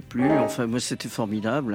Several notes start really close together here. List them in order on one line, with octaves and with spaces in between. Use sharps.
C#4 G4 G#4 A3 D#4